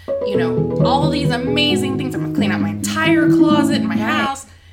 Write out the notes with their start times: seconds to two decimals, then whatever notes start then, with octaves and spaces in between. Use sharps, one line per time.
0.08 C#5
0.21 B4
0.34 B2 A4
0.57 E2 G#4
0.70 B4
0.79 E2 C#5
1.02 E2 C#5
1.24 E2 B4
1.47 B2 G#4
1.70 G#2 F#4
1.92 D#3
2.15 D#3
2.38 G#2
2.60 G#2
2.82 G#2
3.05 E3 E4
3.22 E3 E4
3.39 D#4
3.50 A2
3.55 C#4
3.72 A2
3.95 A2